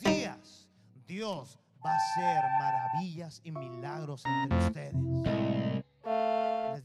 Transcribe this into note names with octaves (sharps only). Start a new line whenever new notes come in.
G3 D#4
G5 A5
F4 E5 C#6
C3 C#4 A#5
F2 A3 E4 C5
F2 C3 E4
C2 A2 G#3 A3 D#5
A3 F5